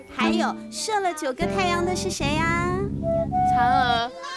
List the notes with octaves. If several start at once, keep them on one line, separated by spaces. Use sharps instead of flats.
A3 E4
F1 G3
G1 C#2
E5
F#5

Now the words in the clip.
还有射了九个太阳的是谁呀？嫦娥